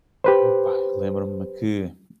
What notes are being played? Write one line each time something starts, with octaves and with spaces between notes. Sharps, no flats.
G4 B4 C5